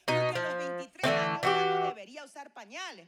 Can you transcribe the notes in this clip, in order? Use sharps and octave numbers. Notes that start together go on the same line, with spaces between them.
B2 D#4
F3
D3 E3 A3 C4
E3 F#4 G4